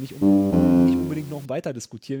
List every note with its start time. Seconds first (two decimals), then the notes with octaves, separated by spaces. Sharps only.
0.21 G2
0.52 F2